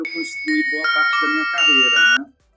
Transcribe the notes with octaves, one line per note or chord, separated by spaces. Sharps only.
C#7
A#6
F6
D6
F7
F#6